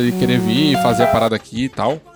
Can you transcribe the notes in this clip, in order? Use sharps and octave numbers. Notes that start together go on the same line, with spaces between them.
F#3
F5
G#4 E5 G5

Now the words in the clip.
Ele querer vir e fazer a parada aqui e tal.